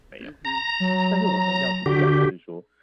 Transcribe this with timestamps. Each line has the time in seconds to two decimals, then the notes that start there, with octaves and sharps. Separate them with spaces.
0.45 A#5
0.80 F#3
1.86 D3 F#4 G4